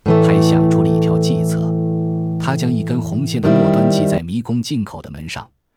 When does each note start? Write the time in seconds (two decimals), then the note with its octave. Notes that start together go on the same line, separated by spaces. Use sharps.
0.06 A2 E3 A3
3.44 D#3 G3 C4 E4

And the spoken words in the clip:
还想出了一条计策。他将一根红线的末端系在迷宫进口的门上，